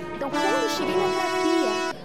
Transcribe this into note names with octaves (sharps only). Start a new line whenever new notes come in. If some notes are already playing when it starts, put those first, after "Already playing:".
Already playing: D#4
D4 E4
G2 D3 F#3 E4 F#4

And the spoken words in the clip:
Então quando eu cheguei na terapia,